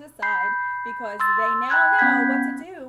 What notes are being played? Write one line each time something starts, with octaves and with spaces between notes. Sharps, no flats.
B5 G6 C7
C6 E6 A6
G5 B5 F#6 G#6
B3 C#4 F#5 G6 G#6 B6